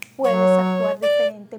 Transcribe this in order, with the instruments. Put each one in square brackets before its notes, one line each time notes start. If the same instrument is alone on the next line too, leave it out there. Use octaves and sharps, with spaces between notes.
[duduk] F#3 [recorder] C#5
[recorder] D5